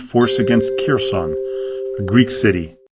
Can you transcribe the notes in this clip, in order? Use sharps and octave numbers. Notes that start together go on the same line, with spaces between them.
G4 C5